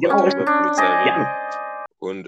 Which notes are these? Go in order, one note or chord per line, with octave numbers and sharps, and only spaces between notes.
C#4
D4
C5 D5 D#5 G#5